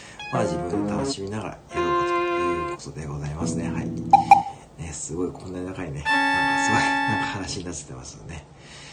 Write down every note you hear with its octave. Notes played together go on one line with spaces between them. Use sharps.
G#5
F3
G#2
C#3
F4 C5
A#1 E2 E3
C#4 A5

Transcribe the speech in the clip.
まあ自分で楽しみながらやろうかということでございますね。はい。ね、すごいこんなに長いね、なんかすごい なんか話になってますよね。